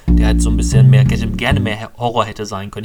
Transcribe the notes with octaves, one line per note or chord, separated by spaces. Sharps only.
A#1
C3 G3
D1
G2